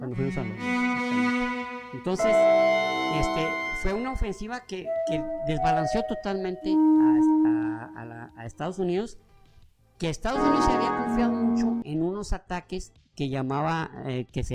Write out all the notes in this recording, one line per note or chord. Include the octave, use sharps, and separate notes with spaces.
F#3
B3
B3
C2 A4 E5 F#5 C6
E5
D#4
E5
F#5
D#5
D#4
E1 D#4 F#4 G#4
F#2 A#3